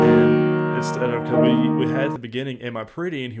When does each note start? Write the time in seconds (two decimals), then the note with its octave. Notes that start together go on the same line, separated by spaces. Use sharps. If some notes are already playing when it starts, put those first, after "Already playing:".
Already playing: D#3 F#3 A#3
1.33 D#3 A#3 D#4